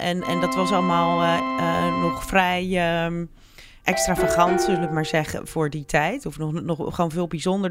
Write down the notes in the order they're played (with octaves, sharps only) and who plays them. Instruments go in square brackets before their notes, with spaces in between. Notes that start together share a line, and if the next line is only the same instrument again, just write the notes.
[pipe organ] C4 E5 C6
[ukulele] E5 G5
E4 F#4 A4 E5
F4 F#4 A#4 G5